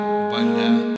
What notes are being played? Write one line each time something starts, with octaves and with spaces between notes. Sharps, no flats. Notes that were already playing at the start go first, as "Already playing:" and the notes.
Already playing: G#3
A#3